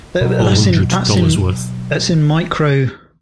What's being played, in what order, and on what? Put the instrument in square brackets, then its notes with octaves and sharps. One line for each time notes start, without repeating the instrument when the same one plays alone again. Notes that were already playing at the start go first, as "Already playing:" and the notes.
[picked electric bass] B2 F#3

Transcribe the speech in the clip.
That- that's in that's in, worth. that's in micro.